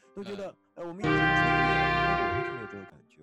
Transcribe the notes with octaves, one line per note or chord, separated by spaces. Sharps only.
B1 D#3 F4 G4